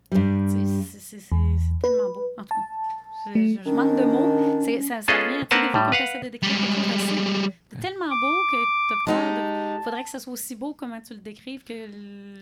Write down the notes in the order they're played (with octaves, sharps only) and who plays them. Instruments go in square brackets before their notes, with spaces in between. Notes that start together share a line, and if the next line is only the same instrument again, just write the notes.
[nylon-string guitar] G2 G3
[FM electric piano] E2
B4
A5
A3
[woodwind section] D#3 D4 [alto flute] C#4
[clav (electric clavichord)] B3 C#4 F4 G#4 A4 D#5
A#3 C4 A#4 B4 F#5 A5
A2 G3
B4 F5 F#5
[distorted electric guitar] G3 G#3
[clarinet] D6
[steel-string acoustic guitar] G#3 D#4 G4 [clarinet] A5